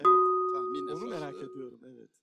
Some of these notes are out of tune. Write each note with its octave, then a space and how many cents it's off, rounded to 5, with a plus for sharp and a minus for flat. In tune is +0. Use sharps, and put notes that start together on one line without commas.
F#4 +0 D#6 +0